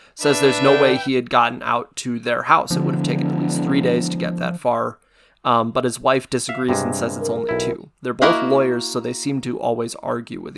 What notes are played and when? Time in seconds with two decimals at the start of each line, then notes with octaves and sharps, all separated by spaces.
0.21 D4 B4 E5
0.64 D3 G5
2.71 E1 D3 F3
6.49 E5 F5
6.69 G2 C3 G#3
7.20 A#4
7.49 B1 E4
8.22 A#3 E4 F#4 D#5 F5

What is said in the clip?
says there's no way he had gotten out to their house. It would have taken at least three days to get that far. Um, but his wife disagrees and says it's only two. They're both lawyers, so they seem to always argue with